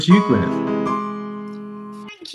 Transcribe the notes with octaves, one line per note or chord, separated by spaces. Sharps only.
G#3 B5 C#6
C3
E3
G#3
G#3 C6 D6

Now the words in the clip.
to you, Gwyneth. Thank